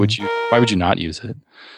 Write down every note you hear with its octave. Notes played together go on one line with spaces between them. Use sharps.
A#4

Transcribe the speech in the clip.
would you why would you not use it?